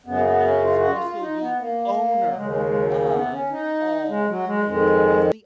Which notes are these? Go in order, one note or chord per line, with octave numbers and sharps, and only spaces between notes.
F#2 C#3 B3
A#3
B3
C#4
F4
F#4
F4
F4
D#4
B3
A#3
F#3
D#2 C#3 G#3
G#3
G#3
F#3
A#3
C#4
B3
C#4
D#4
G#3
F#3
G#3
F2 D#3 G#3